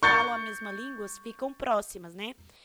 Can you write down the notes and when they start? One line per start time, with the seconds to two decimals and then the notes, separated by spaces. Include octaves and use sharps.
0.03 C#6 G6 A6 C#7